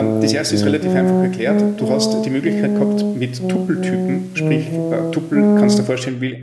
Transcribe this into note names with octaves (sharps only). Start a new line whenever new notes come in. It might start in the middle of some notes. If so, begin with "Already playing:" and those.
Already playing: A2
G#2
F#3
G#3
A3
G#3
F#3
F#3
D#3
E3
G#3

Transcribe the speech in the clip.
Ähm, das erste ist relativ einfach erklärt. Du hast die Möglichkeit gehabt mit Tuppeltypen, sprich äh, Tuppel kannst du dir vorstellen wie